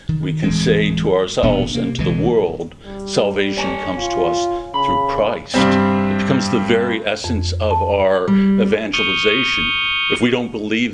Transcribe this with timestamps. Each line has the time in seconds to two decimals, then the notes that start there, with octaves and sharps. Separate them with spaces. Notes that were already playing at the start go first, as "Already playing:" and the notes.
0.09 D#3
0.42 D1 E3 G#3 C4
1.42 E1 A#2 B3 D4
1.75 C3 A#3
1.98 B1 C#3 E3 G#3
2.86 G3
3.57 C#5 G#5 A5
3.97 F4
4.74 C#3 B5
5.54 G2 C3 G3 C4
7.24 F2
7.71 A5
8.28 G3
8.94 C#6 D#6 F6 G6